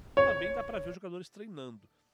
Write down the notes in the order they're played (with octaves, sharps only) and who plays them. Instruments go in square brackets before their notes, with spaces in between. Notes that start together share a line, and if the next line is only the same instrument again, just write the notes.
[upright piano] C#5